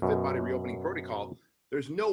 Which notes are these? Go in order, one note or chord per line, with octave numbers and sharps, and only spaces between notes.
F#2 B2